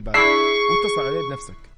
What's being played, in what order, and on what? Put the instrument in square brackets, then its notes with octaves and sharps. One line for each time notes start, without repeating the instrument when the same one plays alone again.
[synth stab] D4 E4 B6 [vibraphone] G#4 [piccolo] C#6 [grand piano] C7